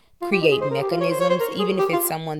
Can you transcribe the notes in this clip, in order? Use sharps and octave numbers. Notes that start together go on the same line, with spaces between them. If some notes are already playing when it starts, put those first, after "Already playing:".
F4
G4
D#4
G#4
C5
A#4
G4
F4
C#5
C5
C#5
C5
A#4
G#4
G4
F4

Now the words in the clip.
create mechanisms even if it's someone